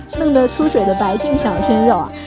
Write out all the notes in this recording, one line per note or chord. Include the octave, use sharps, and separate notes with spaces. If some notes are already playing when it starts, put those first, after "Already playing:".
D4
A#3
G4
G3
F4
D4
G3
G3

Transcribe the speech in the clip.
嫩得出水的白净小鲜肉啊。